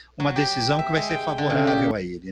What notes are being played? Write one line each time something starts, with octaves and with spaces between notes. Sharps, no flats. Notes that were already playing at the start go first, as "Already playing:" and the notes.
F#3
G4
E5
G#3
G5
D3
C#3
G4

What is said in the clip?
uma decisão que vai ser favorável a ele.